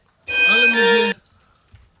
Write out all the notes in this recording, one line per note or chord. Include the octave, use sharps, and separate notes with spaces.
G6 D#7
A#4 A6